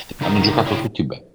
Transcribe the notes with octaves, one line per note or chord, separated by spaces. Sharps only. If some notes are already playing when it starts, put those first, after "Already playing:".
C#3 D#4 A#4 A#5
E4 C#5 G5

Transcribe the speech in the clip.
Hanno giocato tutti bene.